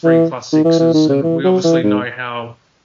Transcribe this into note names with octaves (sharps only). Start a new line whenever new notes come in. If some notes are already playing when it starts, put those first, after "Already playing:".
E3
D#3
E3
E3
D#3
C#3
E3
F#3
E3
G#2